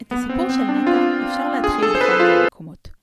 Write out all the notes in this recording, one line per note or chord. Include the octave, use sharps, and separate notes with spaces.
B3
C4
C4
D4
F4
G#4
A4
C5
B4
F4